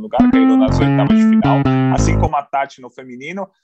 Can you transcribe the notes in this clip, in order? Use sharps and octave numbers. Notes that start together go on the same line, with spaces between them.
B3
C4
F1
C#3
A3
C#3
C3
G#1